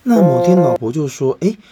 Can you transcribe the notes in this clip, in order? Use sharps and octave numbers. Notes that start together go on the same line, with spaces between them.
E3
F3
F3